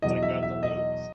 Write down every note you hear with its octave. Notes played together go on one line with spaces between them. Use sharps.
E2 B2 F#3 D#5
E5
E5
D#5